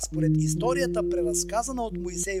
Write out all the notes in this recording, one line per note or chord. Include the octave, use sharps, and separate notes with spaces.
D#3
F3
F3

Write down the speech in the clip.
според историята, преразказана от Моисей